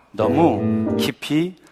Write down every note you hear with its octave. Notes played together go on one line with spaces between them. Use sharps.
G2 B3 E4 G#4 B4
A2
A#3 D4 G4 A#4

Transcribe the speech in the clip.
너무 깊이